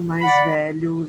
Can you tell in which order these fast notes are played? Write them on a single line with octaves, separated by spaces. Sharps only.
B5 F#5 D5